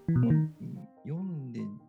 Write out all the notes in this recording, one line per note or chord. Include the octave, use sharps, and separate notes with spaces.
E3
B2
A#3
D#3